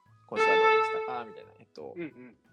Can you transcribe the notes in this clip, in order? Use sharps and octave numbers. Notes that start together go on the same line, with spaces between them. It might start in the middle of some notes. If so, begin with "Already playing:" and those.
A4